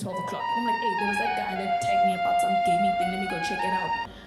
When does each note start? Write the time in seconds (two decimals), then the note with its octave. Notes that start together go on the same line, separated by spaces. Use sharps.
0.12 B5
0.40 A#5
0.98 G#5
1.27 F#5
1.56 F5
1.85 F5
2.14 F5
3.02 F#5
3.30 G#5
3.59 A#5